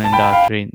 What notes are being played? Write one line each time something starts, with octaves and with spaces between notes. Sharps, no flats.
A5
G5 B5
F5